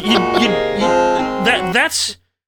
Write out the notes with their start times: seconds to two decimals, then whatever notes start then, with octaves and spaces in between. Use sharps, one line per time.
0.04 A#2 G#3 D#4 F#4
0.42 C3 D#3 A#3 D#4 G#4
0.80 F3 G#3 C4
1.18 D#3 G#3 C4
1.55 F#3 C4 F#4